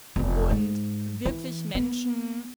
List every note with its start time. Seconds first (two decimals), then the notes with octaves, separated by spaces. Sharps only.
0.16 F1 E2
0.51 G#2
1.25 E3
1.75 B3